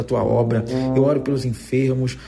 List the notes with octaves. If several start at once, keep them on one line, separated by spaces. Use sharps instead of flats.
A#2
C3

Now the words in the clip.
a tua obra. Eu oro pelos enfermos,